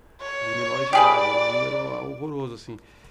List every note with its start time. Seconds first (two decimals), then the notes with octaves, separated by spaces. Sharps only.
0.21 C#5
0.93 G4 G#4 B4 D5